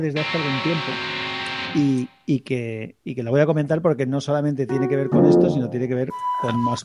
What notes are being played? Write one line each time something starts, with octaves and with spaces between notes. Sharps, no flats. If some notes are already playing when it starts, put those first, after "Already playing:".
F#3 C4
F#4
F2 D3 F#3 A#3
B5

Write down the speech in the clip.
desde hace algún tiempo y, y que, y que la voy a comentar porque no solamente tiene que ver con esto, sino tiene que ver con más